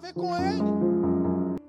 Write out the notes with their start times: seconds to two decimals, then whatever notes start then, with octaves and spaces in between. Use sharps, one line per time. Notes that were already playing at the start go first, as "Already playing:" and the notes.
0.16 F3
0.38 F#2
0.60 G#3
0.81 F3
1.03 F#2
1.24 F#2